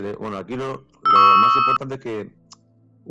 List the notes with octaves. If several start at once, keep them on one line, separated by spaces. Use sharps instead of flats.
E6
D#6
C#6